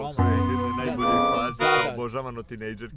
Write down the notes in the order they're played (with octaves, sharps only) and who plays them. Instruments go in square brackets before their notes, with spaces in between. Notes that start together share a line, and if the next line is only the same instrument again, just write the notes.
[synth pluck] F#2 [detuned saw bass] B3 [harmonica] C6
[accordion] F2 C#3 [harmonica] D6
[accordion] F#4 D#6 [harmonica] A#4 B4 F5